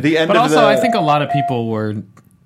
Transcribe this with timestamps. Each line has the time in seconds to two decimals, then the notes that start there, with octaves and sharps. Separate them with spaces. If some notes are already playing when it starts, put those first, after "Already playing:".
0.60 E5
0.83 F5
1.29 F5